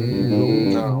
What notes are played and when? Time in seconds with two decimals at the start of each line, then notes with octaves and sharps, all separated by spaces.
0.11 G2
0.30 G#2
0.48 A2
0.65 G2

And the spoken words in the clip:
O jogo hum, não.